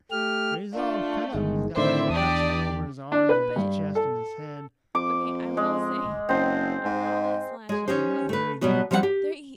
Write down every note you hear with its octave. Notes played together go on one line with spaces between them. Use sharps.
A3 G4 F6
A3 D4 F4
G1 D#3 G#3
A2 D3 D#3 C4 E4 C5 D5 E5
E2 D4 G4 D5 D#6
D4
B4
G2
A4
F2 D6
G#3
F#1 C4 C5
G#2
G#3 G#4
C#4 D#4 G4 C5
A3 B4
B2 F#3 G3 B3 F#4
F3 G3 C4 E4 F#5
G4